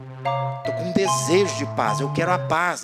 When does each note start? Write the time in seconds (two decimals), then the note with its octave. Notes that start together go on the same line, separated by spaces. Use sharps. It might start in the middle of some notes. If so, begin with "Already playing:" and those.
Already playing: C3
0.25 C#5 F5 A#5 D6
0.65 A#2 E5
1.05 C3 G#5 C6
1.26 A#2
1.45 A2 E5
1.85 D3 G#5 C6
2.26 C3 C#5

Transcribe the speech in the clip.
Estou com um desejo de paz, eu quero a paz,